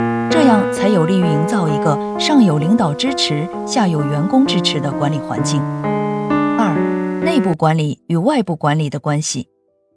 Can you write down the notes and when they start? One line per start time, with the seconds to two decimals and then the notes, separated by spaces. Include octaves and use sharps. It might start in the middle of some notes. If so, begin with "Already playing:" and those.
Already playing: A#2
0.30 B3
0.76 B3
1.22 G#3
1.69 G#3
2.15 F4
2.61 B3
3.07 F4
3.53 G#3
3.99 D4
4.46 F3
4.92 D#4
5.38 D3
5.84 G#3
6.30 D4
6.75 F#3
7.22 F#3